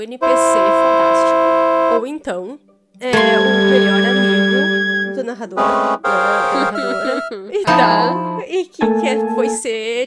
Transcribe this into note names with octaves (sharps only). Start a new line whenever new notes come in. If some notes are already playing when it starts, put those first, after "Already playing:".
E4 C5
G3 A3 C6 G#6
G#3 A3 C4 C#4 G#4 B4
G#4 A#4 C5 C#5 F5 G5
E5 F6
F3 D#4 E4 C5 A5
A3 A#3 A4 G#5 A5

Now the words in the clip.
NPC fodástico. Ou então, é o melhor amigo do narrador, né, da narradora e tal, e que quer, foi ser,